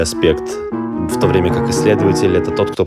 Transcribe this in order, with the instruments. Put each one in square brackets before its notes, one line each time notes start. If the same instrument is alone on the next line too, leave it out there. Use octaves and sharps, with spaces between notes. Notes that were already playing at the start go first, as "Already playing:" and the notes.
Already playing: [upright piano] A#2
[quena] E4
F#4
G#4
[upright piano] A#2 [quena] E4
[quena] D#4
[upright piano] B2 [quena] E4
[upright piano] C#3
[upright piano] B2 [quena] F#4
[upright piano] A#2 C#3 [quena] A#4
[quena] A#4
[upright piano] B2 D#3
[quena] F#4
[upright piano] E3
B2 D#3
[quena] F#4
G#4
G#4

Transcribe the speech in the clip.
аспект, в то время как исследователь— это тот, кто